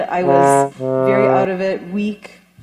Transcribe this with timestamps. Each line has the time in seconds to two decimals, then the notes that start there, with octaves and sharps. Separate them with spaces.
0.24 C#3
0.79 C3